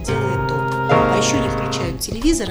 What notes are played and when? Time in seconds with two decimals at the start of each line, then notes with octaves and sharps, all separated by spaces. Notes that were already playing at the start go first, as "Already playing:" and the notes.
0.07 G#2 C3 A#4
0.89 G#1 A#3 G#4 D#5 F5 C#6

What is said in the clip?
делает дома. А еще не включают телевизор,